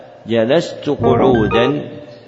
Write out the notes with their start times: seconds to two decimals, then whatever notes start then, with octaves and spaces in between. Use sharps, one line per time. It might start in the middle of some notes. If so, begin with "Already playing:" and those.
0.99 G#1 A#2 A#3
1.19 F#3 A3 C#4 D#4 F#4 A4
1.32 C#2 B2 G6
1.51 G4 G#4 A#4 D#6